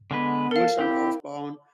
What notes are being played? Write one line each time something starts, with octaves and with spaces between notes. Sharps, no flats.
D3 G#3 B3 B4
A4 A#4 F5
C4 E4 G4